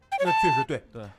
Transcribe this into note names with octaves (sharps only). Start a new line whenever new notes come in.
G5
C#5
A5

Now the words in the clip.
那确实对对。